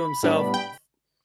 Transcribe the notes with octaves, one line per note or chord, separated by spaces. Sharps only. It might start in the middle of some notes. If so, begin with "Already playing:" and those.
Already playing: B5
A2 G3 B3 D4
G5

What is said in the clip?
himself,